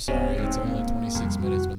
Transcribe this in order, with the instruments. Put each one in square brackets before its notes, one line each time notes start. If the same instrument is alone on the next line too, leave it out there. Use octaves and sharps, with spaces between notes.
[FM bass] D1 [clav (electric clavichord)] C3 C#4 [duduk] B3
[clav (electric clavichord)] G#2 [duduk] C4
[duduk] A#3
[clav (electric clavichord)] C2 [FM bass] F2
[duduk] F#4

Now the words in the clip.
sorry. It's only like 26 minutes when